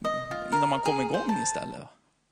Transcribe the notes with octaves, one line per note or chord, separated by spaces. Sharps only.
D#5
F4
A#4
G#4
C5
A5